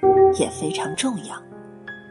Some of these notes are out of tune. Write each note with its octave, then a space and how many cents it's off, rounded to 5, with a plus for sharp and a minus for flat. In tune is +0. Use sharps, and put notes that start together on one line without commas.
G4 -30